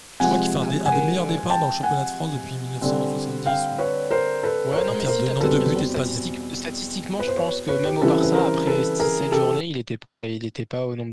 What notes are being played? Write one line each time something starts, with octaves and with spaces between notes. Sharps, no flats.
C3 F3 G#3 F#5 G#5
F#5 G#5
G5 A5
F#5 G#5
D3 G3 C4
F5 G5
B4 C#5
A#4 C5
A4 B4
C#5
A#4 C5
A#4 C5
E2 B2 G3 C4 A4 B4
B4
C5
B4 C#5
B4 C#5
G4
C#3 E3 G3 C4 E4 A4 B4
B4
A#4 C5
A4 B4
G#4 A#4
G4 A4